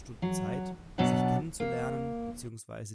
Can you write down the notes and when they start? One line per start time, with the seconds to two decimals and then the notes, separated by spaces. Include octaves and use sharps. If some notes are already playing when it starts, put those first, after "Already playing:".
0.22 F#3
0.98 B2 F#3 D4 D5 F#5
1.60 A#3